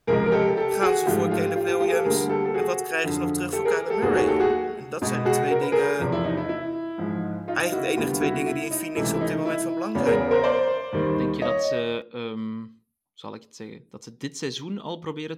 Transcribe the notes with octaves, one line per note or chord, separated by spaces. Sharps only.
C#2 C3 F3 G#3 G#4 A#4
A#4
G4 A4
G4 A4
F#4 G#4
G#2 F3 A3 F4 G4
F4 G4
F4 G4
F4 G4
F4 G4
G#4
G4 A4
D2 D3 G3 A#3 G#4 A#4
G4 A4
A4
F#4 G#4
F2 D3 F3
G4 A4
G#4 A#4
G4 A4
D#2 D#3 F#3 A#3 F#4 G#4
F#4 G#4
G4 A4
F#4 G#4
B2 G#3 B3
F#4 G#4
A#4
B4
G#4 A#4
E2 C3 F3
E4
D#4
E4
E4
G#2 F3 G#3
D#4 F4
E4 F#4
D#2 D3 G3 B3 F4 G4
E4 F#4
E4
D#4
C#2 C3 E3 A3 E4
E4
D#4
E4
E2 C#3 F#3 B3
G#4 A#4
A#4 C5
C5 D5
D#2 D#3 G3
C#5 D#5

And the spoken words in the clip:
Gaan ze voor Caleb Williams? En wat krijgen ze nog terug voor Kyler Murray? En, en dat zijn de twee dingen, eigenlijk de enige twee dingen die in Phoenix op dit moment van belang zijn. Denk je dat ze, um, zal ik het zeggen, dat ze dit seizoen al proberen